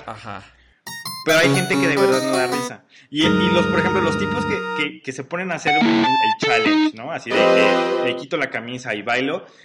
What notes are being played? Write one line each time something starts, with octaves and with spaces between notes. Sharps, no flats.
A#5
C6
E5
C#3
F#5
C#3
G3
D#4
F#4
B3
D2 G2 F#3 G#3 D#4 A#4 A#5 D#6
F#5
A#3 E4
A5
A4
D#4
F3 C4 G4 B4 D#5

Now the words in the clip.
Ajá. Pero hay gente que de verdad no da risa. Y, y los, por ejemplo, los tipos que, que, que se ponen a hacer un, un- el challenge, ¿no? Así de, de me quito la camisa y bailo.